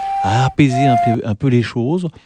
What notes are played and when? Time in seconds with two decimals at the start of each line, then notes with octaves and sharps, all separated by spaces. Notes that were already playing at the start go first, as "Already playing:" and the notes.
Already playing: G5
0.70 F5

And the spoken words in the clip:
à apaiser un peu, un peu les choses,